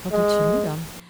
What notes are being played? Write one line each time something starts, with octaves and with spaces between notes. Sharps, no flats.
G#3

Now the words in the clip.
wat doet ze nu dan?